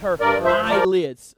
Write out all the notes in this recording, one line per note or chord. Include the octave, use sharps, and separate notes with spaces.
G2 A#4 D5
F3
C5 E5
F3
A#4 D5